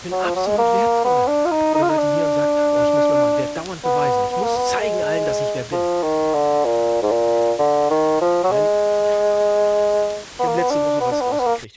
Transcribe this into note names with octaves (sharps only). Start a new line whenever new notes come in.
F#3
F3
F#3
G#3
A#3
B3
D4
F4
D#4
D#4
F4
D#4
D4
B3
B3
A#3
B3
G#3
F3
D#3
D3
A#2
G#2
A#2
D3
D#3
F3
F#3
G#3
B3
A#3
B3
D4
B3
D4
B3
D4
B3
A#3